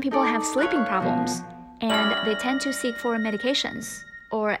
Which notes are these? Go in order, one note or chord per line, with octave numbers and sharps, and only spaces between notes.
D#4 A4 D5
C#5 F5 B5 F6 F#6
C#5
B2 F3
G3 C#4 E4 D5 F6 A#6 F#7